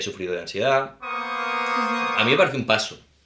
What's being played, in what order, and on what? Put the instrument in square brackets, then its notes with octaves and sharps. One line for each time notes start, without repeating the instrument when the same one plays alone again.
[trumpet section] A#3 B3 C5 C#6 D#6